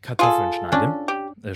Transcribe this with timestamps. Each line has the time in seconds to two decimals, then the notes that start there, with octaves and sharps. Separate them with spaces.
0.19 F4 G#4 A4
0.72 C#4 D4
1.08 G4